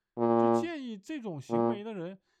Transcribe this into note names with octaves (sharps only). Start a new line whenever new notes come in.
A#2
A#2